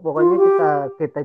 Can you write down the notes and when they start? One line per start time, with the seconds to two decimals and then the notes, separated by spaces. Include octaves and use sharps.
0.17 F4
0.31 F#4
0.37 G4